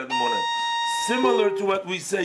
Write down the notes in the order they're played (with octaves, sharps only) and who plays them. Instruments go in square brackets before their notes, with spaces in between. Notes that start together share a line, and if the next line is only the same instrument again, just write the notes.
[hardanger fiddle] A#5
[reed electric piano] G4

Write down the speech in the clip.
emuna? Similar to what we say,